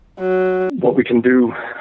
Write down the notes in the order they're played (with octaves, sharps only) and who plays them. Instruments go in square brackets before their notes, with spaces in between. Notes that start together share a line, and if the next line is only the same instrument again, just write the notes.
[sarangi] F#3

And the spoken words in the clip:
what we can do,